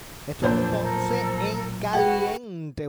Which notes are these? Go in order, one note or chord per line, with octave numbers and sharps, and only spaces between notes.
B1 F2 A#2 D4 C5 E6 G6
A4 A#4 E6
F#4 G#4 B4 F#5 G5